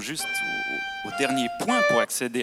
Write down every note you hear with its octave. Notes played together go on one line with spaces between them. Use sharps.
G5
F5
D5